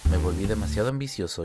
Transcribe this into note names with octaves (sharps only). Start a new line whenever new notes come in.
D#2
D2 A2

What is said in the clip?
me volví demasiado ambicioso